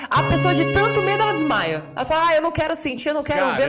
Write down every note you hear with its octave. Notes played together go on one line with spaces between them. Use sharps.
C#3 C#5